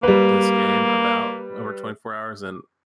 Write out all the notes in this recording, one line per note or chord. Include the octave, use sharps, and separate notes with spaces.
G3 A#3 B4